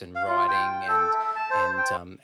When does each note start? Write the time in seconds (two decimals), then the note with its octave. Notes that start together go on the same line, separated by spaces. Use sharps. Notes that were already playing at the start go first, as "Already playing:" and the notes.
0.15 F5
0.27 F4
0.48 G5
0.88 A4
1.14 E5
1.35 A5
1.51 C5
1.78 G5